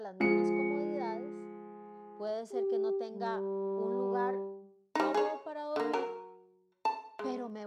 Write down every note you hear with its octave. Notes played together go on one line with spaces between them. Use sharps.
F3 G#3 C#7
G4
G3
G3 D#4
G#4 C#5
D3 A#3
F#3 A#4
A5
G#3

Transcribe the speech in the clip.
las mismas comodidades, puede ser que no tenga un lugar cómodo para dormir, pero me